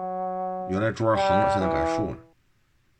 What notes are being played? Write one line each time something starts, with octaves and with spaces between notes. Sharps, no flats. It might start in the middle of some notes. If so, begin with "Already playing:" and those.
Already playing: F#3
G3
E3